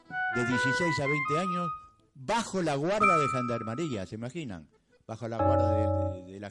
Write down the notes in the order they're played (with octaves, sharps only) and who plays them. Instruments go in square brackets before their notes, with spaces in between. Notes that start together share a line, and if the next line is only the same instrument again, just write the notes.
[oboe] F#5
F4
B4
B5
C6
D#6
D#6
[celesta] D#6 E6 D7
[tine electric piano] F#2 D#4 C#5 D5 G#5 E6